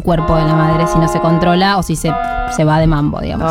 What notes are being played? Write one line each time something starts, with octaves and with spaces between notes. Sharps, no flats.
G#3 F4 F5
B3 F5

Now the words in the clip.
cuerpo de la madre si no se controla o si se, se va de mambo, digamos.